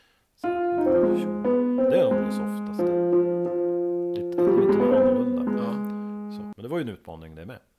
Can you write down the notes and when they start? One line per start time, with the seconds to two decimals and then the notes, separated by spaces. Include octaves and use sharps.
0.44 F4
0.78 D#4
0.86 C4
0.94 F3
1.03 G#3
1.44 B3
1.78 C4
2.11 G#3
2.79 F3
3.12 F3
3.45 F3
4.38 F3
4.47 G3
4.57 G3
4.69 G#3
4.80 B3
4.91 C4
5.02 B3
5.47 G#3